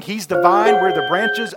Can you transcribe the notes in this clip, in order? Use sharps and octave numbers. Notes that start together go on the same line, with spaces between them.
F4 C5 C#5 F5
G#4 F#5 G6